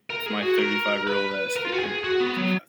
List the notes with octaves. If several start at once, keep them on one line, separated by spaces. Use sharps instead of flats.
A#4
G#4
F#4
A#4
B4
A#4
F4
F#4
G#4
F#4
B3
F#3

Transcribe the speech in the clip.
if my 35 year old ass can, or 35,